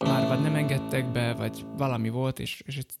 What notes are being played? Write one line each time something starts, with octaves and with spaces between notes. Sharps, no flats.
A1 A3